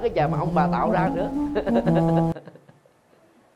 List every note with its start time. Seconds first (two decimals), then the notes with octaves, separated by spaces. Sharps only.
0.18 D3
0.27 E3
0.34 D3
0.44 E3
0.51 F3
0.84 A3
0.96 E3
1.07 C#4
1.18 C#4
1.34 D4
1.67 A#3
1.85 E3